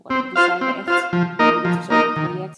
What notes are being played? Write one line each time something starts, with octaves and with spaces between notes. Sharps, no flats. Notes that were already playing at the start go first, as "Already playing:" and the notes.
C4
F4 C5 F5
C4
F4 C5 F5
F3
A#3 D#4 A#4 D#5
F3
A#3 D#4 A#4 D#5
D#3